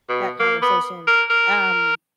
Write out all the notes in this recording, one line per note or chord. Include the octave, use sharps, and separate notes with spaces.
B2
A#3
B3
A#4
A#4